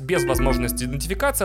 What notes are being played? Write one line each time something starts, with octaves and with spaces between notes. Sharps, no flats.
F4
E4
B3
B3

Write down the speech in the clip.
без возможности идентификации